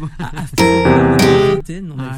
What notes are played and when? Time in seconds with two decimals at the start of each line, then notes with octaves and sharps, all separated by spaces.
0.58 F2 E4 A#4
0.85 E2 C3
1.19 G#3 G4